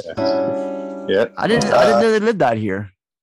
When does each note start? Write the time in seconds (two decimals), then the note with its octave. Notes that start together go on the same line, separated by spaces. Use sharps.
0.17 G3 C#4 D4 E4 F#4
1.50 C#3 G3 B3 F4 D#5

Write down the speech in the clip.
yeah, yeah. I didn't. I didn't Uh, know they lived out here.